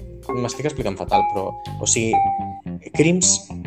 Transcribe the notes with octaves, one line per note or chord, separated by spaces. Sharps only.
G4
G#5
G5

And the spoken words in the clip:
M'estic explicant fatal, però... O sigui, Crims